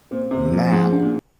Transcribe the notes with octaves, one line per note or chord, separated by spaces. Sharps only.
A#2 C4
C3 C4
A#2 F3
G#2 G#4
D4
A#2